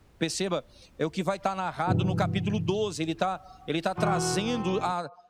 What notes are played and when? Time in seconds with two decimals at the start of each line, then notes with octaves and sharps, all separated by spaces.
1.87 G2 B2 E3
3.97 E1 F#4 C6 D#6
4.44 C4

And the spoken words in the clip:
Perceba, é o que vai estar narrado no capítulo 12. Ele está ele tá trazendo, a,